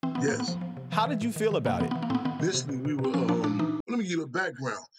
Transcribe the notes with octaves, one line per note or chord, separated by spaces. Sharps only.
E3 C4
E3 B3
A2 A#3
B3
F3
F3
C3
E3
E3
A2
D#3
D#3
C3 A#3
E3 B3
E3 B3
A#3
A2 B3 C4
D#3 B3
D#3
C3
B2
B2
B2
C4
F3 C#4
F3 D4
A#2 D4
E3 D#4